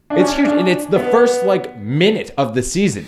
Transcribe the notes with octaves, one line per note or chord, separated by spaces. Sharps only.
D4
C#4
D4
B3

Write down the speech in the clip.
It's huge, and it's the first like minute of the season.